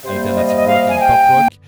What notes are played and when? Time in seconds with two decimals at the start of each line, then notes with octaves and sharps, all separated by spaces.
0.04 C3 G3 A#3 C5
0.36 D#5
0.47 D#5
0.57 D#5
0.68 F5
0.89 G#5
1.00 G5
1.32 A#3